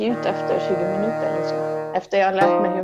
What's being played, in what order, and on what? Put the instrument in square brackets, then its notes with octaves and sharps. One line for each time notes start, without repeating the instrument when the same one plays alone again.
[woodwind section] A#2 D#3
[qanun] F3 D#4